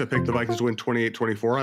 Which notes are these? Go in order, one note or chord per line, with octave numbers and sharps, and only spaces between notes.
F2 C3 F3 C5
A#4
F4